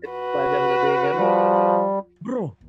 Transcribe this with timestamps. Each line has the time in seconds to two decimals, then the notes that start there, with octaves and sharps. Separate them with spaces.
0.11 F#4 B4
1.18 F3 G3